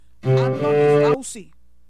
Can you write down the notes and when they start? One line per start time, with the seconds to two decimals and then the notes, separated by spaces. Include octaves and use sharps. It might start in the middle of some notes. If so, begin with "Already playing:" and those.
0.24 C3
0.56 D3